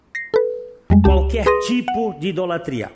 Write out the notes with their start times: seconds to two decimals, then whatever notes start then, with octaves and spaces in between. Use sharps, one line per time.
0.15 A#6 C7
0.34 A4 B4
0.90 F2 G3 G#3
1.04 C#2 G4 A5
1.46 G#4 B4 C6 D#6 A#6 D#7
1.88 F#5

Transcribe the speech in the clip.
Qualquer tipo de idolatria.